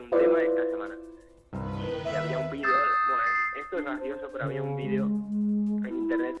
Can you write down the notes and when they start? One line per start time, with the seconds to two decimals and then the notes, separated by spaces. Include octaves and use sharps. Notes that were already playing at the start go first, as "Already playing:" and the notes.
0.12 E4 F4 B4 C5 D5
1.53 C2 G2 D#3 B4
2.05 D#2 E5
2.63 D#6 E6 G6 A6 C7 E7
3.24 A6 C7
3.75 D4
3.99 C5
4.40 C#3
4.84 G#3
5.25 G#3
5.88 E4